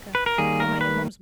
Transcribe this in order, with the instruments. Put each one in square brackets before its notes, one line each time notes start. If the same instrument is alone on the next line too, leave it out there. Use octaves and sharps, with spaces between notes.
[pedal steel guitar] B4
A#4
D#3 G3 A#3 G#4
A#4
B4